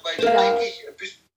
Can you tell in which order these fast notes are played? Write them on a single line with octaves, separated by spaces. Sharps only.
C5 A#4 F5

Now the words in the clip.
weil da Ja. denke ich, bis-